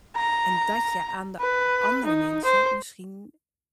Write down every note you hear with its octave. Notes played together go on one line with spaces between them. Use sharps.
A#5
B4
D#4
C5